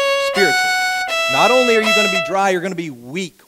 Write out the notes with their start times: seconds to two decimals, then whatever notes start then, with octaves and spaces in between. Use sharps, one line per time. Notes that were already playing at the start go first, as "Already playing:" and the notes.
Already playing: C#5
0.35 F#5
1.09 E5
1.83 E5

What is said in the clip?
spiritually. Not only are you going to be dry, you're going to be weak.